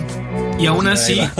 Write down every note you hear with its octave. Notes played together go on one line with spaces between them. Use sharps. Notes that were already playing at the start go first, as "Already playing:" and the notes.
Already playing: B1 B2 F#3
A4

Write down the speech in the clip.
y aún así,